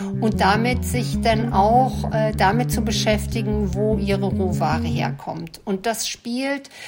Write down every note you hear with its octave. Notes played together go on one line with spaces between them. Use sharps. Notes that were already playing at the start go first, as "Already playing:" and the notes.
Already playing: G3
C3
E2 F#3
C#3
E2
C#3
C#2 G#3
C#3
A#3
C#2 G#3
C#3
D2
D3
D2
D3
C#2 G#3
C3
C#2
C3
C#2
C3
C#2 G3
C3
F2 G#3
C#3
F2 A#3
C#3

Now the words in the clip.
und damit sich dann auch äh, damit zu beschäftigen, wo ihre Rohware herkommt. Und das spielt